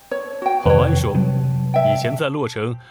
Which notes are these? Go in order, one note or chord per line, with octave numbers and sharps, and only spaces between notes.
C#5
F#4 G5
F2 C3 D#3 B4 C#5
C3 F#3 G3
E5 G5